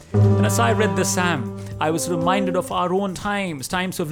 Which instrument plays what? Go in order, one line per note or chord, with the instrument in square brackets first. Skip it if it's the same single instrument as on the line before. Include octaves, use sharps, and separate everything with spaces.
[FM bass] G#2 [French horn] G3
[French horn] C4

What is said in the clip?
And as I read the psalm, I was reminded of our own times, times of